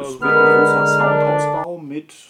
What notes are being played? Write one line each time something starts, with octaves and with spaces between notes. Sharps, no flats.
D3 G#3 B3 A#4 F6
D4